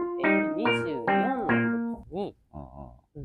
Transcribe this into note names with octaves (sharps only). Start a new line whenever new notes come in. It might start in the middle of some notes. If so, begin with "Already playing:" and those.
Already playing: F4
G3 D#4
A#2 A#4
G3 C4
A#2 A#3